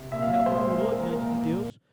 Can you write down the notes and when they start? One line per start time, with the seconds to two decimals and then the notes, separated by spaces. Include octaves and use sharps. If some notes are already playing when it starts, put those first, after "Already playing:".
Already playing: C3
0.12 A#2 E5
0.22 F5
0.34 E5
0.46 G#3 C5
0.81 A#2 A#4
1.03 A#4
1.15 A#2
1.50 A#2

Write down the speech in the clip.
Israel murmurou diante de Deus.